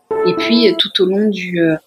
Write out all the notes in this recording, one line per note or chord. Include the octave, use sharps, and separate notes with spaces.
A4
E4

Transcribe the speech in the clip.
Et puis tout au long du